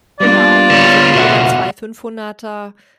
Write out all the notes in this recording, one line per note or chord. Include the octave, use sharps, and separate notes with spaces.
G3 A#3 B3 D4 F4 D5
D3 C#5
C#2 B2 F#4 E5 F#5